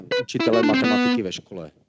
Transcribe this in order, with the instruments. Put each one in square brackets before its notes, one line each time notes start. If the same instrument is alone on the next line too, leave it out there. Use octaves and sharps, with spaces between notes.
[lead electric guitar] B4
E4
F#4
D4
C4
B3